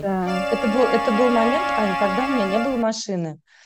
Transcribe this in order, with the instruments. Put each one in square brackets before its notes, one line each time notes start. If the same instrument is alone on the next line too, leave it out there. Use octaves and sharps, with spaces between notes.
[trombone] C#4 [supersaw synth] D5 F5 E7